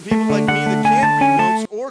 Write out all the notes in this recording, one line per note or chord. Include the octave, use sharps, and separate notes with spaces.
A3
D3
D3 F#5
A3
D3 G#5
D3 A5
C#4 G#5
A3 A5